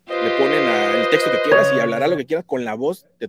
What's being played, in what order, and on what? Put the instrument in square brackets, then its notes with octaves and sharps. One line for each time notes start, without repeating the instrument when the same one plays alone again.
[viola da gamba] F4 G4 [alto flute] B4 [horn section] C5 D#5
[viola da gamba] C#3 [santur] C#5